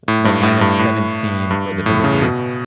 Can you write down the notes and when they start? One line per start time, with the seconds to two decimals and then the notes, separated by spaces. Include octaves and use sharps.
0.08 A2
0.25 G2
0.43 A2
0.61 G2
0.79 A2
1.51 G2
1.86 A2
2.04 C#3
2.22 B2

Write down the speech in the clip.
but minus 17 for the delivery